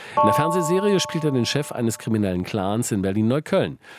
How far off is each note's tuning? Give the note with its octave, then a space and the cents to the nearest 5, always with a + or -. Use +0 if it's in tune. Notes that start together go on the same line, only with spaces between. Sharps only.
D5 +30 A5 +0 C#6 +0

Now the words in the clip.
In der Fernsehserie spielt er den Chef eines kriminellen Clans in Berlin-Neukölln.